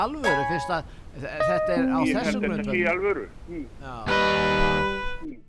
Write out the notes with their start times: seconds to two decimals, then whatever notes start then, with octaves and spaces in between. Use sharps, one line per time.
0.24 C#5 G#5 A#5 B5
1.40 D#5
1.77 C4
2.25 G#3
4.08 D#2 G3 B4 D#5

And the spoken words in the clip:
alvöru. Fyrst að þetta er á ég held þessum þetta sé í grundvöld alvöru. Hm, Já, já, hm,